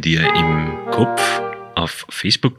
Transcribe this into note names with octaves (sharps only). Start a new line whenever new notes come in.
A#2 G3 A#3 G#4
A#2 G3 A#3
G4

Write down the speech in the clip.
dir im Kopf. Auf Facebook,